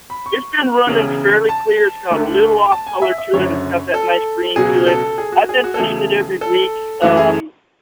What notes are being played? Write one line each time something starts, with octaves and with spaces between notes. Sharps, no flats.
B5
C#6
E1 E2 C#3
A5
D2 D3 A3
A5
G#5
E5
E5
F#1 F#2 D3 C#5
A4
C#2 B2 F#3 G#4
A4
G#4
F#4
G#4
F#4
A4
E2 C#3 F#3 A3 G#4
A4
F#2 E3 A3 F#4
G#4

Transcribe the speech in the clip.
It's been running fairly clear. It's got a little off color to it. It's got that nice green to it. I've been fishing it every week um,